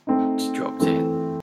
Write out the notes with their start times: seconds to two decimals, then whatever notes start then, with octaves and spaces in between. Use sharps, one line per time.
0.07 A3 C4 D#4
0.80 E3 A3 C4